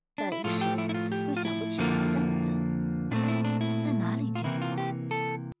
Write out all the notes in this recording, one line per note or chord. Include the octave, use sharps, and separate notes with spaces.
D4
E4
A2 F3 A3 F4
G4
E4
E4
F4
G4
F4
E4
F2 D3 F3 A#3
A#2 A3 C4 D4
D4
E4
D4
E4
F4
C3 E3 A#3 E4
F4
G4
A4